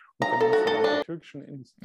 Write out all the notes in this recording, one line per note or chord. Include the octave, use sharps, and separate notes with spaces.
A#5
A4
F#4
A4
D4